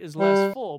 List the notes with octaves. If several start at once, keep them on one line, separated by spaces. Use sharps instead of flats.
G3